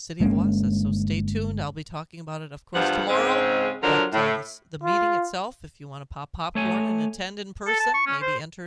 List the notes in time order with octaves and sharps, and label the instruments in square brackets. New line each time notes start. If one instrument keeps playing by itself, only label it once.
[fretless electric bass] G1 G#3 A#3 C#4
[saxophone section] E2 G2 F3 F#5
G#2 C#3 G#3 C4
D3 F3 F#3 D4 A#4
A2
[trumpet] F4
[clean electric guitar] A3 C#5 G#5
[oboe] A4
A5
C#6
C#4
C5